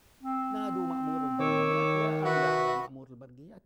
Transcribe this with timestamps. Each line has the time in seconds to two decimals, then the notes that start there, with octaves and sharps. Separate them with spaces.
0.23 C4
1.40 D#3 C#5 D6 E6
2.25 F#4 B4 E5